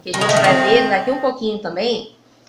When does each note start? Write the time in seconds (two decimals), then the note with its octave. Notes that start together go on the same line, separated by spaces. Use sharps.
0.14 D#3
0.21 G#3
0.29 A3
0.36 D#3
0.44 C4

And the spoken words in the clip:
que a gente vai ver daqui um pouquinho também?